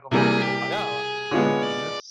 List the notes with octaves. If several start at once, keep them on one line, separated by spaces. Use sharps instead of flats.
C3 E3 G3 A#3 G#4
G4
G#4
D3 F3 G#3 B3 C#5
D5